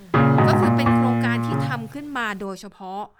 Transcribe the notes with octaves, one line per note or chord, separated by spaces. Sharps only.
A#2 C#3
G#2 B2
G#2
A#2
A#2
C#3